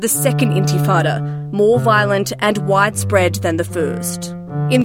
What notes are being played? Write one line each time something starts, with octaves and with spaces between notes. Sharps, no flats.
D3
C3
D3
G2
F3
D3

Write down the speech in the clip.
the second intifada, more violent and widespread than the first. In